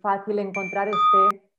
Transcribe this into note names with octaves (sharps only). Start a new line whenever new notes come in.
D7
D#6